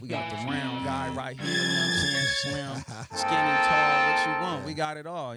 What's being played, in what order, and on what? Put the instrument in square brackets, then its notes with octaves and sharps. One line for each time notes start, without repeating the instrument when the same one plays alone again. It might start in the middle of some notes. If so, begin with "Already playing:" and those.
[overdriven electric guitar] E5 G#5
C4 A4
[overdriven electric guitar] G2 F3 [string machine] G#6 A6
[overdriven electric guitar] C#5
[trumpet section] A#3 C4 D#4 A4 G5 A5